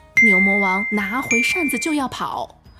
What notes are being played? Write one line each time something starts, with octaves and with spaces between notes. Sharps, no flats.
C7
D7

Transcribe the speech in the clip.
牛魔王拿回扇子就要跑，